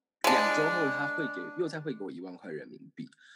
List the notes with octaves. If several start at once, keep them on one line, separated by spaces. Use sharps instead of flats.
G#3 D4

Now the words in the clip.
两周后他会给又再会给我一万块人民币，